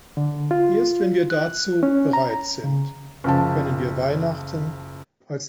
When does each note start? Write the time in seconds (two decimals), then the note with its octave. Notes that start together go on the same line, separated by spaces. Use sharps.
0.17 D3
0.51 F4
1.30 F#6
1.83 C#4
2.13 A#5
2.64 C#3
3.24 F#1 F3 A5